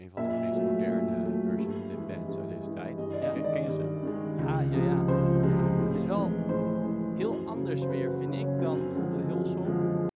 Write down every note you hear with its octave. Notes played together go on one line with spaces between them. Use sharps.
A#2 E5
F#3 A3
A#2
F#3 A3
G2
E3 G#3
G2
E3 G#3
G2 D#5
D5
D#5
D#3 G#3
D5
G2
D#3 G#3
C#2
C3 F3 G#3
C#2 C5
C3 F3 G#3
A2
E3 G#3
A2 C5
E3 G#3
F#2
C#3 F#3
C5
F#2 B4
F#4
C#3 F#3
C#4
F#2 C4
D3 F3 G#3
F#2
D3 F3 G#3